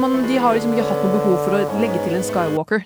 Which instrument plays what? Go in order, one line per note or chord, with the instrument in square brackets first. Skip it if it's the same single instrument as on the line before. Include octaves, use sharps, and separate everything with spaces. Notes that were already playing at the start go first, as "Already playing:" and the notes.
Already playing: [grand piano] B3
[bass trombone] E3 [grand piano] A3
[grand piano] G#3
B3
B3
[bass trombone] D3 [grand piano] G#3
[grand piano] B3
C#4
B3
[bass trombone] G#2 [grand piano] C#4
[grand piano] C#4
B3
[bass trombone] G#2 [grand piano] B3
[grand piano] B3
A3
G#3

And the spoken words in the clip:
man, De har liksom ikke hatt noe behov for å legge til en Skywalker.